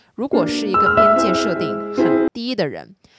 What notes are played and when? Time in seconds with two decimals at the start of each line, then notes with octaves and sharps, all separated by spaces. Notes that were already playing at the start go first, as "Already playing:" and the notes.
0.33 A#3 D4
0.74 G#3 E6
0.86 F6
0.97 E5 E6
1.16 C4 E4 G#4
1.56 G#3
1.97 C4 E4 G#4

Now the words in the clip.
如果是一个边界设定很低的人，